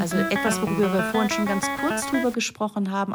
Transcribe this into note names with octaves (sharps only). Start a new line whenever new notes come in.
E4
C#4
A3
F#3
E3
F#3
A3
B3
E4
C#4
C#4
C#4
A3
C#4
E4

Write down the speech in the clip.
Also etwas, worüber wir vorhin schon ganz kurz drüber gesprochen haben.